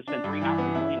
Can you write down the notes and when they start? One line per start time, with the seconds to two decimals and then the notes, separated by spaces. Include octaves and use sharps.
0.08 D4
0.24 G2
0.41 E3
0.58 B3
0.75 E4